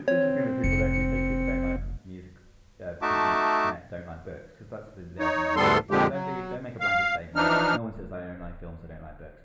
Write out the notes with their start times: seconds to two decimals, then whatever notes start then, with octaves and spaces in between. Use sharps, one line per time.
0.08 C4 C#5
0.64 F1 C#7
3.02 A3 D#4 F#4 E5 A5 D6
5.19 D#4 C#5
5.56 D2 G#2 G3 B3 A4 C6
5.91 F2 A#2 D3 F3 G#3 G4
6.11 F#3
6.80 F5
7.36 E3 F3 D4 D#4 F6